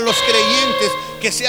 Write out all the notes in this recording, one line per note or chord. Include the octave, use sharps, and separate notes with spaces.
C5 C#5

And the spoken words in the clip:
los creyentes que se